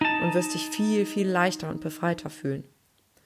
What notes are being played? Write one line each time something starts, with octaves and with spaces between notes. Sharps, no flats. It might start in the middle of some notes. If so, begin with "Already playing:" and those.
D#4 A5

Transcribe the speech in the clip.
und wirst dich viel, viel leichter und befreiter fühlen.